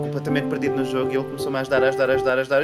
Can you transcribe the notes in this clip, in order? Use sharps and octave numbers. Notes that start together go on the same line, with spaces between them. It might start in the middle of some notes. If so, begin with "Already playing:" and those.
Already playing: D3
C4
G4
G4
G4
G4
G4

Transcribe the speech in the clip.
completamente perdido no jogo, e ele começou-me a ajudar, a ajudar, a ajudar, a ajudar,